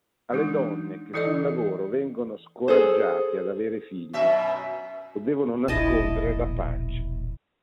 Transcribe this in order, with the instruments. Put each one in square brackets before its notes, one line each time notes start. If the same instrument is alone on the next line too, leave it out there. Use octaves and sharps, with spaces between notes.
[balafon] E3 G#3 D4 D#4
E3 E4 A4 D5 D#5
[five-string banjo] G#4 A4 C5
[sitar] F#2 B2 E5
[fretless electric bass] E1 A#1 [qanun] E4 D#5 A5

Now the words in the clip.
alle donne che sul lavoro vengono scoraggiate ad avere figli o devono nascondere la pancia.